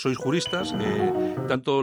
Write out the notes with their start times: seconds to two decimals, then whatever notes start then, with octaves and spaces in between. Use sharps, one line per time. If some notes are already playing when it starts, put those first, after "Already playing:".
0.21 B4
0.46 F#7
0.60 D#2
0.74 C2
0.86 F#2
1.00 F#4
1.15 D#4
1.37 C3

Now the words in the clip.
sois juristas. eh, tanto